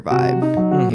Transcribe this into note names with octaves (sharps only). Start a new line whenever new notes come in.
C3 F#4
D#4
F#3
F#4